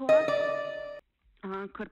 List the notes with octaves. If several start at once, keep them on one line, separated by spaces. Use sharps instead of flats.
D#5
D5